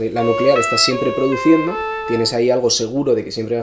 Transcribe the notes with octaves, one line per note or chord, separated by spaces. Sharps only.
C#5
E5
C#5
C5
A4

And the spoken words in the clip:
de la nuclear está siempre produciendo, tienes ahí algo seguro de que siempre va a